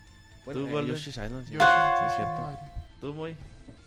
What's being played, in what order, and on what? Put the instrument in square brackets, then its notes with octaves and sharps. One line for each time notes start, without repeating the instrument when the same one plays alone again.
[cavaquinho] F4 C5 C#5 F#5